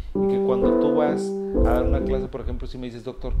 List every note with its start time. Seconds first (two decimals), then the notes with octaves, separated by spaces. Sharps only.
0.15 G3
0.62 B3 E4 A4 C5
1.08 G3
1.54 B3 E4 A4 C5
2.01 G3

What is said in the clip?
y que cuando tú vas a dar una clase, por ejemplo, si me dices, doctor,